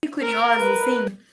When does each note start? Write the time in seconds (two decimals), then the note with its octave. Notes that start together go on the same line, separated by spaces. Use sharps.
0.21 A#4
0.59 B4